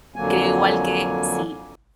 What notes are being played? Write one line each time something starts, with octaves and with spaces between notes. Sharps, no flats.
F2 D3 F#3 A#3 G#5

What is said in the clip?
creo igual que si